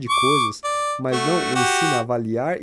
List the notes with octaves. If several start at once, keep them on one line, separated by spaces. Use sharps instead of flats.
C#6 D6
D5
A3 F#4
F#4 G4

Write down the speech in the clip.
de coisas, mas não o ensina a avaliar